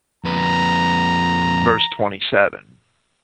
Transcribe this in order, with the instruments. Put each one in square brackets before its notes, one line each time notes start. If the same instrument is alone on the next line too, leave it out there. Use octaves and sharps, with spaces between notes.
[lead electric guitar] F2 B4 [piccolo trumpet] A#5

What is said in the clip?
verse 27.